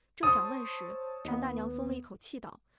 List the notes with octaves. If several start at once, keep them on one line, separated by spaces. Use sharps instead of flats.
C5 C#5 A5 D#6
D#2 B3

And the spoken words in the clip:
正想问时，陈大娘松了一口气道